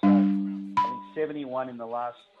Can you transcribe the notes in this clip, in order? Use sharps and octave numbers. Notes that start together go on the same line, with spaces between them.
G3 D4
B5